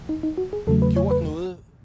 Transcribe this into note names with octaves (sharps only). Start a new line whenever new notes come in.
D#4
D#4
F#4
G#4
E2 C#3 F#3 A3 A4
B4
C#5
B4